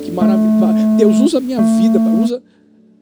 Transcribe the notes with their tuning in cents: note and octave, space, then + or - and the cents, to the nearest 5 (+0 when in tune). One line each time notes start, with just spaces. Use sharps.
A3 -25
A3 +30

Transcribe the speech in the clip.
que maravilha, Deus usa a minha vida, usa.